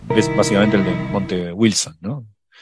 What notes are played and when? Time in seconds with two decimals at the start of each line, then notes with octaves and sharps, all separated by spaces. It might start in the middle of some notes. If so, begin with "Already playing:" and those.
0.10 C2 D#3 E4 A#4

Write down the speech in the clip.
básicamente el del Monte Wilson, ¿no?